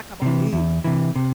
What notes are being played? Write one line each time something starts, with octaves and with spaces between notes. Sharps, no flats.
C3 E3
E2
C3 E3
C3